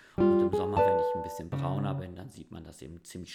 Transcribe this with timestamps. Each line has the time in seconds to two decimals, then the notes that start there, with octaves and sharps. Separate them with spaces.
0.18 G3 F4
0.53 G#4
0.77 B4 D5 A5
1.52 C#3